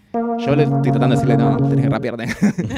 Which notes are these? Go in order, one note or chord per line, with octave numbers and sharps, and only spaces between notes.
A#3
C#3
A#3
C#3
C#3